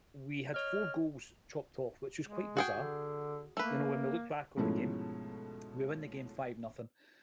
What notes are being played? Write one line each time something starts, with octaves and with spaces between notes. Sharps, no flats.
C#5 D#5 F6
G#3
F#4 G#4 G5
D3
A3 A#3 B4
G#2 B2 F3 A3 C#4 E4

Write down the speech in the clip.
we had four goals chopped off, which was quite bizarre. You know, when we look back on the game, we win the game 5 nothing.